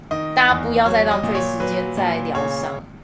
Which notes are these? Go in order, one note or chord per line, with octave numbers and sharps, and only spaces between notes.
D#3 D#5
E2
F#3 C#5
D#5
A#2
C#5
F#3 B4
A#2
C#3 C#5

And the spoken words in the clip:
大家不要再浪费时间在疗伤。